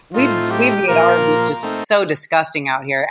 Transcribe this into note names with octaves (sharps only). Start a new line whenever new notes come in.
A2 A3 C4 D#4 F4
G4
A#2 F3 A#3 F4 A#4
A3 C4 D#4